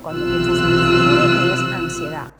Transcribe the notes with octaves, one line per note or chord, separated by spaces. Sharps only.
B1 C3 E3 F4 E6 F#6